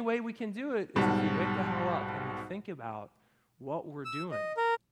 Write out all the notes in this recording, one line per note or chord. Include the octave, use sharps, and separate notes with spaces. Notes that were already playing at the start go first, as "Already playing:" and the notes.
B1 G#2 B2 G3 A5
E6
D#5
A#4